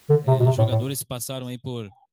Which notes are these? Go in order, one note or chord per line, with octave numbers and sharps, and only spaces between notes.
D3
C3
B2
C3
A2
A2